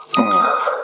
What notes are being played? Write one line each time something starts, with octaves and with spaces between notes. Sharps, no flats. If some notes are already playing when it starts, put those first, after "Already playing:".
D#6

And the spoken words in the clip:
嗯，